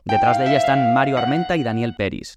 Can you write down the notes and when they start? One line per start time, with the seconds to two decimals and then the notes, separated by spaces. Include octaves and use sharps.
0.09 G5
0.28 F5
0.46 E5
0.64 F5
1.17 F#5